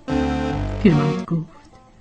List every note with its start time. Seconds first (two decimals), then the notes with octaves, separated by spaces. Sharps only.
0.08 D2 D3 C4
0.52 G1
0.90 F#3 A#3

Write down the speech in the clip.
پیرمرد گفت